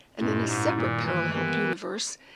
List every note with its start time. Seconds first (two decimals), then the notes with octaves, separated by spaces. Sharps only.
0.19 G2 A#2 G#3 C#4 E4 G4
0.47 G#2
0.76 G2 A#2 D#3 G3 A#3
1.05 E3
1.34 E3 G#3 B3 G4 A#4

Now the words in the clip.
and in a separate parallel universe,